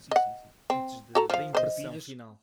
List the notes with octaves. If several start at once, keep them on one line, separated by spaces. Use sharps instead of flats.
D#5 F#5
C4
F#4 A4 A#5
F3 F5
C5 D#5